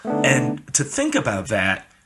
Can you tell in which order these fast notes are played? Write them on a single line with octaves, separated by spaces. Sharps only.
A3 B3 D4 D3 D#4